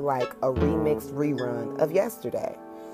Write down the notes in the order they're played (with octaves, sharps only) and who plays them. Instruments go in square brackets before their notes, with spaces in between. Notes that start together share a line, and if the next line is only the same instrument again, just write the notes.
[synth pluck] A4 C#5 E6
[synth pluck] E2 F3 [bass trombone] A2
[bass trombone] C#3
[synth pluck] G#6 A6